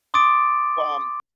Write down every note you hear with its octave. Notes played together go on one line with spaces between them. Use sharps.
C6 D6 D#6 A6 D7